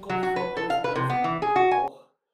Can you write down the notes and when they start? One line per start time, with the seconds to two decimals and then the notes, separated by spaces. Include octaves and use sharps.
0.10 F#3
0.23 F#4
0.36 B4
0.57 A4
0.70 F5
0.84 B4
0.95 C3
1.10 B3
1.24 E3
1.42 G#4
1.56 F#4
1.71 G#5